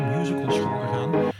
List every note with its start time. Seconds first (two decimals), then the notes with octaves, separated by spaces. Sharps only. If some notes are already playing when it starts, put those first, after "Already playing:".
Already playing: C#3 G#3 C#4
0.48 G#2 E3 G#3
1.13 D#3 G#3 B3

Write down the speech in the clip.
musical school gegaan.